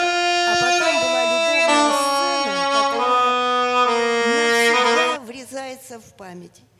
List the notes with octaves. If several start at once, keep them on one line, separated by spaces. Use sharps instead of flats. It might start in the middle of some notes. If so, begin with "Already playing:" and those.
Already playing: F4
E4
D4
C#4
A#3
B3
A#3
B3
A#3
B3